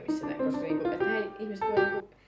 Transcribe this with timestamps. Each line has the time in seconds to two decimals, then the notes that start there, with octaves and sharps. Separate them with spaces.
0.08 D#4
0.23 D4
0.39 C4
0.54 D4
0.70 D#4
0.85 F4
1.00 G4
1.61 A4
1.77 G4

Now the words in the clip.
missä te, koska niinku, että hei, ihmiset voi niinku,